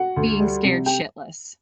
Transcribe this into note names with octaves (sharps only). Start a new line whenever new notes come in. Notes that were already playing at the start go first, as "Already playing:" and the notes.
Already playing: F#4 F#5
D2
G3
C3
G4 G5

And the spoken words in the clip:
being scared shitless.